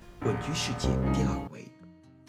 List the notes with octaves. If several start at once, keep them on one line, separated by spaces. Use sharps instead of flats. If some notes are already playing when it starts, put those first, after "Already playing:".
D#1 A#1
C2
C#3 F3 D#4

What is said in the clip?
稳居世界第二位。